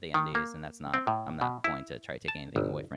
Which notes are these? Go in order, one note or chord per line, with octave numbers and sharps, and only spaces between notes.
D#3
A#3
C4
A2
B2
E4
A5
G1